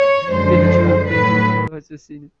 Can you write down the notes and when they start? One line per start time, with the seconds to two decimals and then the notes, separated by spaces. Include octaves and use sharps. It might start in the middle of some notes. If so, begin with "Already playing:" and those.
Already playing: C#5
0.31 F#2 D3 F3 G#3 C5
1.08 A2 F#3 B4